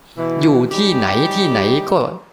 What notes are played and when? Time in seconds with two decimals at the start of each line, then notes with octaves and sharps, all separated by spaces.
0.18 B2 E3
0.72 G3 C#4 D#4 G4